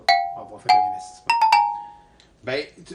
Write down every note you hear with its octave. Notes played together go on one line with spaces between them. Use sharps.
F5 G5
F#5 G#5
A#5
A5
G#5 A#5